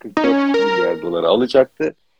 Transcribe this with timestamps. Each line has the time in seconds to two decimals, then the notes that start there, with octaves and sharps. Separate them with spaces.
0.17 D#4
0.24 C#4
0.54 A#4